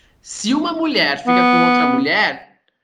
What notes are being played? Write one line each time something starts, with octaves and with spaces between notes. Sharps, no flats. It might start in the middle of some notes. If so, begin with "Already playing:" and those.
B3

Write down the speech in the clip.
se uma mulher fica com outra mulher,